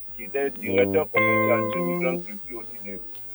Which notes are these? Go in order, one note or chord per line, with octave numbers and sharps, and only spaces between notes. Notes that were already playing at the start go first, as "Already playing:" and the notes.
G2
A2 C5
F3